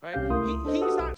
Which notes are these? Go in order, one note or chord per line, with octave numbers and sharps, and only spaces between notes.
C2 C3 C#4 G4 F5 G6
C#2 A3 E4 A#4 C6 D#6
D4 A4 C5 D#5
F#4 G4 A4 B4 F#5 D#6
B1